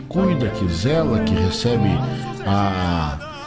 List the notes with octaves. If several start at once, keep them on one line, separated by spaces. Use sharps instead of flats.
A1 A2 A3 C4 C5
C5
F2 D3 A3 C4
A4
C2 C3 D#3 A3 G4
G4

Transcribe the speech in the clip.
cuida, que zela, que recebe a,